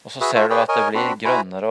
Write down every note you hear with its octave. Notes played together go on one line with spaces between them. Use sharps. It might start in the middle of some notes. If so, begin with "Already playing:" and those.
F#4 G#4 B4 E5
F4 A4 C#5 E5
G#4 B4 C#5 D5 G5
A#4 C#5 D#5 G#5
C4 D4 F#4 B5
E4 F#4 C5 G#5 A#5 B5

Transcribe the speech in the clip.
Og så ser du at det blir grønnere